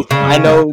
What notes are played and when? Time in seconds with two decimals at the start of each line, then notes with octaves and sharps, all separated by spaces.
0.11 C#3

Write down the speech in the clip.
no, I know